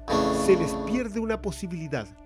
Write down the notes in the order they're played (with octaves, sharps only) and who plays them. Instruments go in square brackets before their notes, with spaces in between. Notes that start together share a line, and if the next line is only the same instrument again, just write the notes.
[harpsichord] F2 C#3 E3 A3 D4